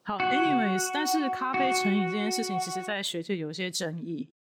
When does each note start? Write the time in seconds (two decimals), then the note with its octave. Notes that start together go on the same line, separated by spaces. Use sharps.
0.20 F#4
1.54 F#4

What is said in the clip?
好，anyways，但是咖啡成瘾这件事情，其实在学界有一些争议。